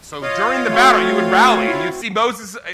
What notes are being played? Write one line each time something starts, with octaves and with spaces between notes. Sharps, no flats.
F4 C#5 D#5 F5
A3 C4 F#4
E4